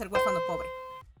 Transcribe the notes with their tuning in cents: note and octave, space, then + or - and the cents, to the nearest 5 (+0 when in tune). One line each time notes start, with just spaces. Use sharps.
C5 -25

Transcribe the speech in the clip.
el huérfano pobre.